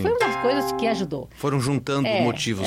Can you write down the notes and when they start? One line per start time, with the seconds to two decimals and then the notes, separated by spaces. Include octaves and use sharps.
0.20 C3 C4 F5 G#5